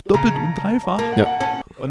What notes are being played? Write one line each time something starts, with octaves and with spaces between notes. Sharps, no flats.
C#3 A#5
A5
A#3 A5
F#5
F#5
C#4 A5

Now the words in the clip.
doppelt und dreifach. Ja. Und